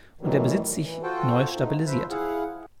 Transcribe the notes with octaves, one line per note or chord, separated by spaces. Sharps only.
F#2 A2 D#3 E3 F#3 G3
E3
F4 F#4 A4 C5 G5 A5
A3 D#4
F3 B4 C5 E5
E4 G#4 F5 F#5